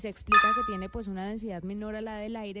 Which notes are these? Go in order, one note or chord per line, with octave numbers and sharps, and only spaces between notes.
D#6 A6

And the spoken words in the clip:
se explica que tiene pues una densidad menor a la del aire.